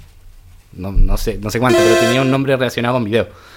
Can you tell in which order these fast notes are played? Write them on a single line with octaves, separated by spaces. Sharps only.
F4 E5 C5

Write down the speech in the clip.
no, no sé, no sé cuánto, pero tenía un nombre relacionado con video.